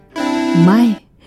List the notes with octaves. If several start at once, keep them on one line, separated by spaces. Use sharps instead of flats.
C4 D4 E4